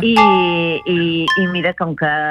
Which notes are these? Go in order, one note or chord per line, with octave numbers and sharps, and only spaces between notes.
G#5 A5 D6 C7
C6 A6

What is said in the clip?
I, i, i mira, com que,